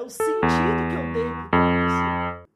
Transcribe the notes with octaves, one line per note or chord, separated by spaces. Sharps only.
A4
E2
F2